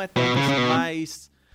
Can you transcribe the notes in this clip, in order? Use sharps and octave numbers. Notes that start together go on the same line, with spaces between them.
B2
C#3
C#3
B2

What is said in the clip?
é tanto assim, mas